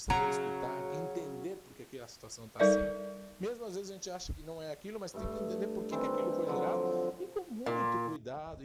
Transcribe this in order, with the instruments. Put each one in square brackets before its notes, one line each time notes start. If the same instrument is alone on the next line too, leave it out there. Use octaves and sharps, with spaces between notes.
[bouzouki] C#3 F#3 A#5
[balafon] G3 D#4 A4 A#4 D5 E5
[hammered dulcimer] G2 A3
D#3 E3 C4 D4
D3 F3 F#3
[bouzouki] A#2